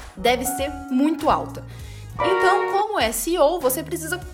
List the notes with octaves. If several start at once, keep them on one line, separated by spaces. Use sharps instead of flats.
E3 F#3
C#4 F#5
F#4 A#4 D5 F5 B5 D6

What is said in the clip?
deve ser muito alta. Então, como SEO, você precisa